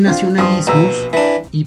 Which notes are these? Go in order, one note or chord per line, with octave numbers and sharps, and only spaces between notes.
C4 D4 F4
G2 F3 C6 D#6
A#1 B2 A#5 E6
E3 D4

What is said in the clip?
nacionalismos y,